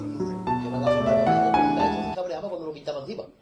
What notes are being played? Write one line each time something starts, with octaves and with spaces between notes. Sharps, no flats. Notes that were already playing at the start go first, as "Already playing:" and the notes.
Already playing: A2 D4
F#3
B2 A5
B2
D5
A3
E5
E3 F#5
D4 G#5
G#3 A5